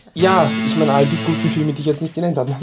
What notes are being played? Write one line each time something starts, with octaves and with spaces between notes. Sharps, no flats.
A2 A3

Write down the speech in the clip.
Ja, ich meine all die guten Filme, die ich jetzt nicht genannt habe.